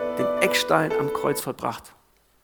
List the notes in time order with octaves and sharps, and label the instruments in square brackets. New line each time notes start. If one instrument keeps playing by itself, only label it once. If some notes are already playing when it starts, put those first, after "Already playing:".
Already playing: [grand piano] B3 E4 A4 B4 D5
D5
D5
B4
A4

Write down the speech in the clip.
dem Eckstein am Kreuz vollbracht.